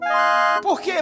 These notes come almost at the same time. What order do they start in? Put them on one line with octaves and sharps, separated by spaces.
F5 G#5 D#5 C6 F#6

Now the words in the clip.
Por quê?